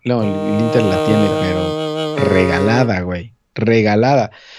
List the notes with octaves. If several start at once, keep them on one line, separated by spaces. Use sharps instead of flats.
D#3
C#3